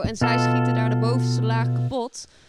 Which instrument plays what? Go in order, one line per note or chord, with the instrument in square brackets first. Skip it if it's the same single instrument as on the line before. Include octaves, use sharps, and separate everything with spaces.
[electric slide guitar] B2 F4 A4